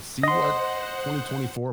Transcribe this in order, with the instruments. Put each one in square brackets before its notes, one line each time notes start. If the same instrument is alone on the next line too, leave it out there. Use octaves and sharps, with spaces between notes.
[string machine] C5 F#5 [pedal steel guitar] D#5 C6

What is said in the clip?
see what 2024